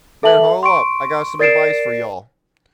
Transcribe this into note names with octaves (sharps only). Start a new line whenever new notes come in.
A4 E5 A5 F#7
C6 C#6 D7
A#4 D5 A6 C7 D7 E7